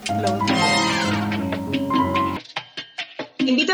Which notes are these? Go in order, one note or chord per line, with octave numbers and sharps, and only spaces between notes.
G#2 F5
F5
E3 B5
A5
E3 A#5
G#2
F#2
C#3
C6
F#2 B5
C6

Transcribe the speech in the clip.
Flow Emprendedor. Invito